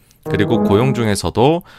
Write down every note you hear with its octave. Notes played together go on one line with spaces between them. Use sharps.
D#3
E3
G#3
A3
G#3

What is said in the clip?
그리고 고용 중에서도